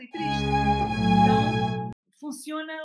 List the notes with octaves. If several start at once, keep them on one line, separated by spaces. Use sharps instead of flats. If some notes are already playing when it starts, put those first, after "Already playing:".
C#2 C#3 G#3 G#5
B1 A2 F#3 A3 G#5